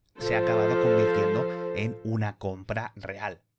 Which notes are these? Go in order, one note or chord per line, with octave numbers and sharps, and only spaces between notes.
F3 A4 C5